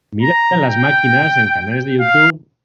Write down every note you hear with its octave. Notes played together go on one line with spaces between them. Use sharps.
A#5
G5
F5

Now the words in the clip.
Mira las máquinas en canales de YouTube,